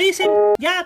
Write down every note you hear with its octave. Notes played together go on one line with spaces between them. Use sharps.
G#4 D#5 G#5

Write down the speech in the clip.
dicen, ya,